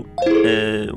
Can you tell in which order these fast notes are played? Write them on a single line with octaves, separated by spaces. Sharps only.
F5 C5 E4 G#4 A4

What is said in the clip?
uh,